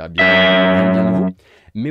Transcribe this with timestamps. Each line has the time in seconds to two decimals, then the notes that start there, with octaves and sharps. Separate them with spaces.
0.19 F#2 E5